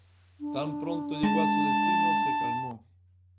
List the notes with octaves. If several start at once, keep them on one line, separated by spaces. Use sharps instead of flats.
D4
G#3 A5